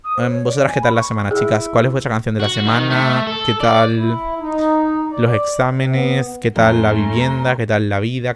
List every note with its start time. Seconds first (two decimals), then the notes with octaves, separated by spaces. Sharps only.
0.04 D#6
0.16 C5
0.30 C#5
0.46 D5
0.68 G#5
0.82 B5
0.94 C#6
1.31 E4 G#4
2.40 F#4
2.67 D#3
2.90 A3
3.27 A4
3.61 D5
3.97 E4
4.40 D#4
5.11 D5
5.71 C3
5.92 B3
6.56 F2 A3 C#4 A#5 C6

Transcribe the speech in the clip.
Em, ¿Vosotras qué tal la semana, chicas? ¿Cuál es vuestra canción de la semana? ¿Qué tal los exámenes? ¿Qué tal la vivienda? ¿Qué tal la vida?